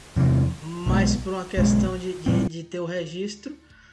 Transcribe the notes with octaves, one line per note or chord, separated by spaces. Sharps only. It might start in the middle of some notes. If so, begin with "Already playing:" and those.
E2 C3 E3
B1 B2 G#3
B1 B2 G#3
A#2 G3 C4